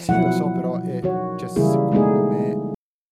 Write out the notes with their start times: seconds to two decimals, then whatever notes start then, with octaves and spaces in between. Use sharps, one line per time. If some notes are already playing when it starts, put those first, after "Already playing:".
0.09 B2 F3 F#3 E4 F#5
1.02 D#3 F#4 C#5
1.56 C#3 E3 G3 A#3 E4 G#4
1.91 G#3 A3 B3 D#4 G#4